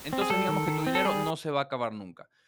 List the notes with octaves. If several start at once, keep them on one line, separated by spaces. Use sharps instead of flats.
C4
G#4
G3 A4
D#3
D#3
C4
A4
G3 G#4